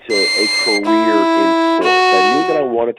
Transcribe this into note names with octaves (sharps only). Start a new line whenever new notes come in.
C7
E4
F#4